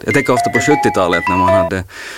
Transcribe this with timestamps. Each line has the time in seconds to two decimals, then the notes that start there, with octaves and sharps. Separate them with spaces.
0.11 C7
0.37 F5
0.55 B6
0.71 G#5
1.13 B6
1.27 B5
1.48 E5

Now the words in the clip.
Jag tänker ofta på 70-talet när man hade,